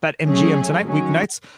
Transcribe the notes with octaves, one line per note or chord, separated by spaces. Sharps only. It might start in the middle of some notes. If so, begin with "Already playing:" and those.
F#3 A3 C#4 G#4
D#3 F#3 C#4